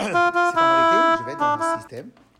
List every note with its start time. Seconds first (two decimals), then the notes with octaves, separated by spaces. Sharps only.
0.14 F4
0.35 F4
0.56 E4
1.40 D4
1.60 E4